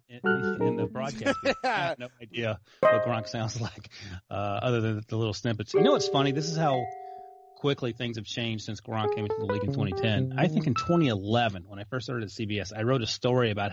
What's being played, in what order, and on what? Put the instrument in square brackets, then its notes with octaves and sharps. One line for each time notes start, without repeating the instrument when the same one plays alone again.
[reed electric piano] G3 F#4 A4 F6 F#6
A#2 F#3 C#4 D#4 G#4 A#4
A3
E6
[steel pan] C5 D#5
[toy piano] G4 G#4 D5 F#5
F5 F#5
[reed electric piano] G#4
A4
B4
C#3
G4
C3
D#3
E6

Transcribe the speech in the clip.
In, in, in the broadcast. but I have no idea what Gronk sounds like, uh, other than the little snippets. You know what's funny? This is how quickly things have changed since Gronk came into the league in 2010. I think in 2011, when I first started at CBS, I wrote a story about